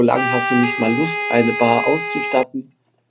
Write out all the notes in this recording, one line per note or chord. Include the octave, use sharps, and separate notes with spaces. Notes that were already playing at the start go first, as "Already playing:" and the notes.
G4
G#4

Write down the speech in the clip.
lang, hast du nicht mal Lust, eine Bar auszustatten?